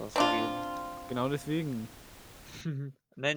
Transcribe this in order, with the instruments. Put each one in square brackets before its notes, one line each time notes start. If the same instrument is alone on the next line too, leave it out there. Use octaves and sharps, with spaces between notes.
[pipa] C4 D4 F4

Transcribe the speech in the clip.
ausgegeben. Genau deswegen. Nein,